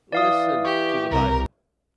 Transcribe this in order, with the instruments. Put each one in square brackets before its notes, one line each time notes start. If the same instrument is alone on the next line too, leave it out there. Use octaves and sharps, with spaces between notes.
[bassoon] E3 [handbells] D5 F5 D#6
[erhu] G4 [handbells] C#6
[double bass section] C2 [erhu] A#4